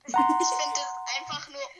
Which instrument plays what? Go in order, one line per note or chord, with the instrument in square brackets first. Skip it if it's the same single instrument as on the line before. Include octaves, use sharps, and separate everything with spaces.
[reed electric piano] F#5 A#5 C6